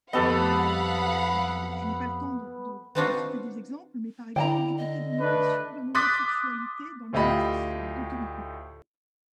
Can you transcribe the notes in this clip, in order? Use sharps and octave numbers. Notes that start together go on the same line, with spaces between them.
F2 B3 G4 A4 D#5 F5 F#5 B5
B3 C4 D4 D#4 F4 F#4
D3 E4 G5 A5 A#5
D#5
A3 D4 B4
C6 D6 D#6 F#6 A6 B6
D2 A2 F4 G4 D#5 B5